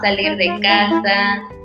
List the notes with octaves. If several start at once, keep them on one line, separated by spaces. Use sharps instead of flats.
G#3 D#4
G3
F4
G#3
A3 E4
E4
A#3